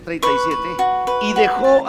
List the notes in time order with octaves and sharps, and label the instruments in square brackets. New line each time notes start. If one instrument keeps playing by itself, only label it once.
[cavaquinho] B4 C#6
B4
F#4
B4
F#4
D5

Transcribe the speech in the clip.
37, y dejó